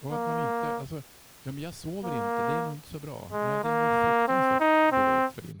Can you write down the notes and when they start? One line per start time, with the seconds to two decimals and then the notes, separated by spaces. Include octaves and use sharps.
0.12 A#3
2.04 A#3
3.32 G#3
3.64 A#3
4.28 C4
4.60 D#4
4.92 C4